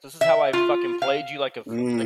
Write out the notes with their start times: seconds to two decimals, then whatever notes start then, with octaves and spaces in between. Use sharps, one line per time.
0.21 E5
0.53 F4
1.02 F5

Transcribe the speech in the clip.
This is how I fucking played you like a Mm.